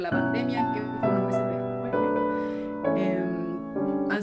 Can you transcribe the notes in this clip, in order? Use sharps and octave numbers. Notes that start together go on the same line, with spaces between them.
B2 F#3 C#4 E4 F#6
A5
B2 G3 B3 E5
E5
F#3 A3 D4 B4
B4
E3 A3 C#4 E4 C#5
D3 G3 C#4